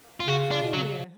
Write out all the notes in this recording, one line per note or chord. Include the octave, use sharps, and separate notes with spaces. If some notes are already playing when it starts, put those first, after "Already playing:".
F4
C#3 F#4
D4
B2
C#3 F#3